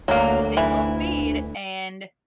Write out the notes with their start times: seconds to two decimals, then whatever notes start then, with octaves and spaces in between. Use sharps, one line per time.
0.08 D2 F#3 A#3
0.57 E3